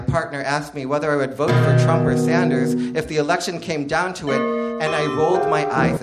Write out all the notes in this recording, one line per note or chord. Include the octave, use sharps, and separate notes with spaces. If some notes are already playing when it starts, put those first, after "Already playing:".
B2 D#3
A#3 A#4 E5
G4 D6 E6 D#7
G#4 F5 G5
D#2 E3 A#3